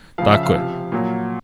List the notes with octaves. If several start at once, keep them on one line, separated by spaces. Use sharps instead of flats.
C#3 F3 F5
E5
F5
C3 F3
A#2 F#3